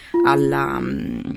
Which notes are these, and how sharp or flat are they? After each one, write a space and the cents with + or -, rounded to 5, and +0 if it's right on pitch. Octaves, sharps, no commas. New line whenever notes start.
F4 -25